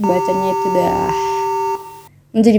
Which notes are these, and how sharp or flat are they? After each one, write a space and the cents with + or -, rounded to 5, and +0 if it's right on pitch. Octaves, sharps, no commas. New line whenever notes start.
G4 -5 A#5 -40